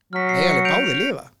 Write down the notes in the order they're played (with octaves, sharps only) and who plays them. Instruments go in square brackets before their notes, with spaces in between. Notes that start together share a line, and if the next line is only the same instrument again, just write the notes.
[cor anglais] F#3 [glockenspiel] F6 B6
[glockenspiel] C7
C#7
G6 D7 F7
F7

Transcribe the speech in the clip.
megaleg báði lifa.